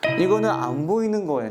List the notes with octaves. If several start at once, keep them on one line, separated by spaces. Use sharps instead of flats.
C3 E4 D#5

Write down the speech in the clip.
이거는 안 보이는 거예요.